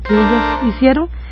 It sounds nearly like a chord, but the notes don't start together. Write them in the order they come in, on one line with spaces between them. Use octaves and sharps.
C5 A#4 A3 D4